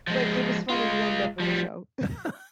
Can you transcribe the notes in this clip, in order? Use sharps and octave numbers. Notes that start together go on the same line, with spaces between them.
F3 G#3
G#3 F4
F3 G3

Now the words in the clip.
But it was funny. We ended up in the show.